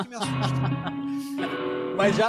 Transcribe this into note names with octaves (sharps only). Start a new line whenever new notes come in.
E2 C3 C#4 A#5
C#4
D4 F#4 G#4 B4
D#3 A3 A#4 C5 G#5 A5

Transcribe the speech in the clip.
que me assusta. Mas já